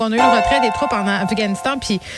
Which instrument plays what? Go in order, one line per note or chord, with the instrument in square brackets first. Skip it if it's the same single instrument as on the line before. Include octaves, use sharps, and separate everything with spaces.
[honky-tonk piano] C5 F5 F#5 A5